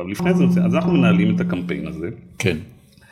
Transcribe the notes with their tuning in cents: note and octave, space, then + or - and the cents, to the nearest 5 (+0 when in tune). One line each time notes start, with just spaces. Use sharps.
F3 +25
F3 +15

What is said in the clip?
אבל לפני זה, אז אנחנו מנהלים את הקמפיין הזה. כן.